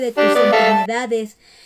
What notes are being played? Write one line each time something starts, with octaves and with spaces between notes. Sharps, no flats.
D4 G4
B3 D5
A4 E5 F5
A5